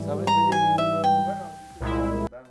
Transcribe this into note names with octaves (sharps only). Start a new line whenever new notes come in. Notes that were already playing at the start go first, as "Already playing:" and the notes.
Already playing: G#2 E3 G3
A#5
G#5
E5
G5
C2 A#2 G#3 E4